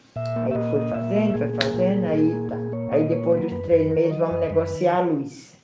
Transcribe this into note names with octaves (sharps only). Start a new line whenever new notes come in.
A#2 E5
A#3
E5
A#2 D#5
A#3
A#2 E5
A#3
A#2 G#4
A#3
A#2
A#3
A#2
A#3
A#2 G#4
A#3 C#5
A#2 D#5
A#3 C#5
F#3 B4
F#2 B4
F#2 B4
D#3 A#4
C#5
F#3 D#5
F#2
F#2 B4
D#3